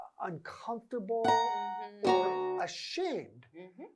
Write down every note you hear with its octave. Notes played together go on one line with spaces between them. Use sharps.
F#5 A#5
D2 F#4 A#5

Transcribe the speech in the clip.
uncomfortable mm-hmm. or ashamed, mm-hmm.